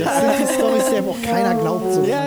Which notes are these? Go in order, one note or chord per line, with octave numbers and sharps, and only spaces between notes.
C#4
C4
A#3
A3
F#3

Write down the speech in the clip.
Ja. Das sind die Storys, die einem auch keiner glaubt, so wenn Ja, man